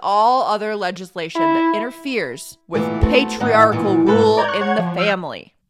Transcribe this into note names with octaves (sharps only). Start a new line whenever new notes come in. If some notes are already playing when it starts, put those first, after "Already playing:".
E4
A#2 D3 E3 A3 B3
A3 B3 C4 F#4
A2 D#3 D#4 E4 D#5 F#5
A#2 E3 F4
G#2 C3 A4 B4
D5 A#5 G6 G#6
C#6 F#6
C#5 F#5 G#6
F3
E6 F6 G6 C7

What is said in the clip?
all other legislation that interferes with patriarchal rule in the family.